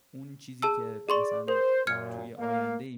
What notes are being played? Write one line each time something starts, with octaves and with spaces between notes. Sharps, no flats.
G#4 A5 E6
G#4 D5 C6 C#6
A#4 C5
F#2 A#2 F6 G#6 C#7
A#3 F5